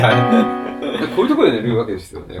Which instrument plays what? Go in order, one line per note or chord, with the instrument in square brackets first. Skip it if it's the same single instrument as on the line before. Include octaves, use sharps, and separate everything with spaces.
[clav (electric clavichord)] B3 C#4 F#4 D#5 G5